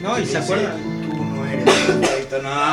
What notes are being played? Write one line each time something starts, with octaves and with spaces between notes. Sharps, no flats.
A2 E3 F#4
A2 E3
A2 E3 E4
A2 E3
A2 E3 D4
B3
D4
A2 E3 F#4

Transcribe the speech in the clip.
No, y se dice, acuerdan- Tú no eres perfecto, no,